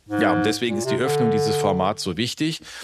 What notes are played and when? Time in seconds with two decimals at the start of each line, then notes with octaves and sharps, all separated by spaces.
0.09 G#2
0.69 A#2
0.84 C3
1.00 D3